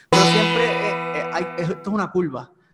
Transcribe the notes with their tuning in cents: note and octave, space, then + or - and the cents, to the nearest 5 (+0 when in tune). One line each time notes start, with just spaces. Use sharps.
E3 +35 B3 +20 B4 +0